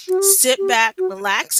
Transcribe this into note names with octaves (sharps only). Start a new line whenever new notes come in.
F#4
G4
G4
F#4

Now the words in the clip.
sit back, relax,